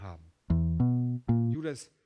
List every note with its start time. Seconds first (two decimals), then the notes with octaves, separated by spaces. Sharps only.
0.50 E2
0.80 B2
1.29 A#2